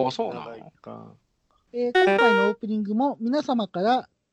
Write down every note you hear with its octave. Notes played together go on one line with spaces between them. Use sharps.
F#4
G3
A#4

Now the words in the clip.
あそうなのえー今回のオープニングも皆様から、